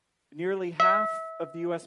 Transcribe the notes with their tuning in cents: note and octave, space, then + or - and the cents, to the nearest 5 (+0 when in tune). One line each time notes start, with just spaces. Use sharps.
E5 -25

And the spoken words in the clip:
Nearly half of the U.S.